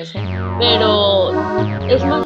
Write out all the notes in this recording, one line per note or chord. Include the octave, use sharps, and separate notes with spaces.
G#2
F#2 A#2
G#3 D#4 F#4
A#2
G#3 D#4 F#4
A#2
G#2 C#3
F#2
F2 F#3 A#3